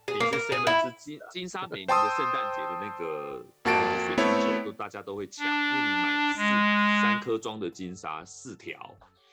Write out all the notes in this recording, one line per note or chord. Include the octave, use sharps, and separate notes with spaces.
G#4
A#3
A#4
G#4
E4
C5 G5 A5 C6 D#6 E6
F2 A#3 F#4 A5 A6 D7
A3 B3 C4 E4 A4 C#5
D4
G#3